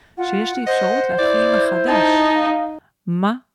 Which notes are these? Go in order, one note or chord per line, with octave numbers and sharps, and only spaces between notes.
F4 F#5
C5 D#5
E4 D5
D#4 A5
F5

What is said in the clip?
שיש לי אפשרות להתחיל מחדש. מה?